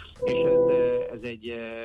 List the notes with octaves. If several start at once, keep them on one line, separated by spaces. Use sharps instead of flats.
C#2 C3 E3 B4